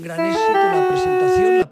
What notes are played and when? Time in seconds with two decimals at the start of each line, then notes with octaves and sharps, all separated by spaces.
0.18 E4
0.36 A4
0.54 G4
0.73 F#4